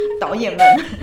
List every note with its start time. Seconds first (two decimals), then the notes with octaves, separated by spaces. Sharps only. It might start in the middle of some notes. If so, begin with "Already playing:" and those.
Already playing: G#4
0.60 F#5